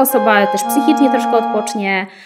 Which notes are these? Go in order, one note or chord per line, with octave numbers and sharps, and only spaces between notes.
C5 G#5
A#3